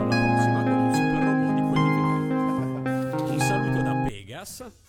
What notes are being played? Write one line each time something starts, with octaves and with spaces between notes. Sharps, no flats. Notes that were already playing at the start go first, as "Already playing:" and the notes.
Already playing: A#2 G#3 C4
A#2 G#5
A#2
C4
D#3 G#5
C4
G#3
D#3 C6
D#3
C4
C3
C4
D#3
C3 G#5
C3